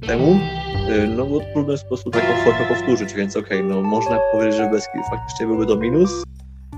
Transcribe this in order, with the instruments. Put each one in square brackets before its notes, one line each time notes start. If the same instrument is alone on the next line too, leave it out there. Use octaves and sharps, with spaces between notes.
[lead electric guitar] A3 F#4
[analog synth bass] E3 [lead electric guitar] G4
[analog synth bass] G2
[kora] E3 F#3 [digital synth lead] F4 [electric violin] E5 A6
[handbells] G4
A5
C#5
F#5
A#5
B4
F4
D6